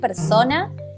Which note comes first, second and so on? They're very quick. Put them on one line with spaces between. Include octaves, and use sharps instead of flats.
F3 D#3 F#3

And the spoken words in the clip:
persona,